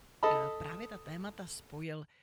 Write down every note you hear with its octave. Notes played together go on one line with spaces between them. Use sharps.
A4 D#5 A5 B5